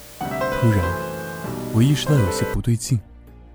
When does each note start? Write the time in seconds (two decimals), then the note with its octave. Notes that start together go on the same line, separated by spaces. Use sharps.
0.21 D2 C3 G3 F#5
0.31 E5
0.41 C5
0.52 B4
0.82 F#2 E3 A3 C5
1.44 B1 B2 G3
2.06 C2 C3 G3 D4 C5
2.17 B4
2.27 A4
2.38 B4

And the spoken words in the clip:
突然，我意识到有些不对劲。